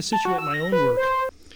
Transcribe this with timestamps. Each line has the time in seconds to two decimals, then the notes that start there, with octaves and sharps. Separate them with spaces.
0.13 A5
0.25 F#4
0.38 E6
0.54 A#6
0.72 B4
0.97 C5